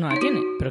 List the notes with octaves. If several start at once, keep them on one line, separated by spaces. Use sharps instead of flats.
D#4
C#5
F#4